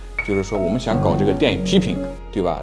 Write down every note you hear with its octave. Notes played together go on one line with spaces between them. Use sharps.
C#7
E5
G1
G1
C#4
F#1
C#4